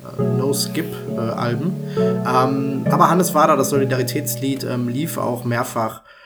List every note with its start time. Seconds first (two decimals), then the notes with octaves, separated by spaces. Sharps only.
0.19 B2 F#3 A3 G#4
1.07 D3 F#3 A3
1.97 B2 F#3 A3 A4
2.86 D3 F3 G#3 D5
3.75 B2 G#3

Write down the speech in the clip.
No-Skip-Alben. Ähm, aber Hannes Wader, das Solidaritätslied, ähm, lief auch mehrfach